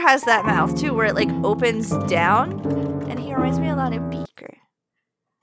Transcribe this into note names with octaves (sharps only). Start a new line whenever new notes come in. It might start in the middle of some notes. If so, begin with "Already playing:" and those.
A#5
B5
C6
D#2 C#3 F3 C#6
F2 C3 E3
G#1 G2 D3 D6
F#1 F#2 D3
E2 C3 E3 D#6